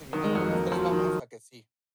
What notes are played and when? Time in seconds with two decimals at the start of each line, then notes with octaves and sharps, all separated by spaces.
0.13 D#3 F#3
0.24 G#3
0.33 F2 F#3
0.52 A#3
0.72 F3 F#3
0.92 D#3